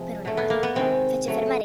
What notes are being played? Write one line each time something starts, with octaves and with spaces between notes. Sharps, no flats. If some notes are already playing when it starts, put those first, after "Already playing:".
Already playing: C3 F3 G#3
B2 F#3 A3
B3
A#3
B3
C3 D#3 G#3 C4
C#3 F#3 A3